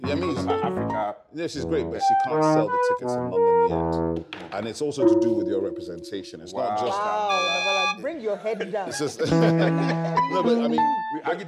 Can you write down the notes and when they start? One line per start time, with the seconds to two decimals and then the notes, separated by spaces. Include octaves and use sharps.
0.04 F#2
0.23 C#6
0.37 F#2
0.50 A4
0.63 F#3
0.77 A1
0.90 A#5
1.56 E2
2.00 G5
2.29 D#3
2.67 B4
3.02 B2
3.34 A#4
3.68 E2
5.00 E4 F4 C#5
7.29 G#5 D6
9.31 E3
10.17 B5
10.44 A#3
10.78 A5